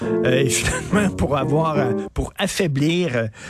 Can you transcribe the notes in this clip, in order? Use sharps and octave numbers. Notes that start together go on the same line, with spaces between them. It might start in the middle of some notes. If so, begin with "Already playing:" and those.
A#2 F3 A3
D#1
B1 F#2
E1 D#3
G#2 G3